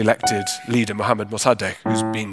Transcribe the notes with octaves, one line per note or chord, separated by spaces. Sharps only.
F#5
A2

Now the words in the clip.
elected leader, Mohammad Mossadegh, who's been